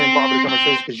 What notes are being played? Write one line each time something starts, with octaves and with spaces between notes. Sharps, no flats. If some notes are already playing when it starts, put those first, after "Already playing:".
Already playing: C4
C4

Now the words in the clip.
to involve in the conversation because